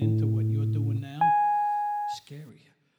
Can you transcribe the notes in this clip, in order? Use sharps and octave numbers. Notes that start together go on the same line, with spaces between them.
A2
G#5